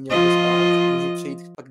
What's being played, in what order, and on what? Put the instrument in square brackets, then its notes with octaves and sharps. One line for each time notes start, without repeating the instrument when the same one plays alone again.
[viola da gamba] F3 F4 D#5